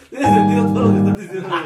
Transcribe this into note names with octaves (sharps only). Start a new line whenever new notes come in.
G#2 D#3 G3 A#3 G#5
G#2 D#3 G3 A#3